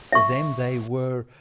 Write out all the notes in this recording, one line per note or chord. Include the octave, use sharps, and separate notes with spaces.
E5 C#6